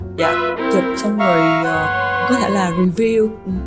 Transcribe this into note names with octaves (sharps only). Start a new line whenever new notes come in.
F4 B4 E5
C4 E4 A#4
E5 F5 A#5 C#6
B4 C#5 F#5 C6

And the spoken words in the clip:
dạ chụp xong rồi uh, có thể là review